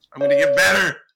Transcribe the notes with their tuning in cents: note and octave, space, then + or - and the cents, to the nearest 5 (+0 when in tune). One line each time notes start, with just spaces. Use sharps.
C#5 +35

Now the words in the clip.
I'm gonna get better.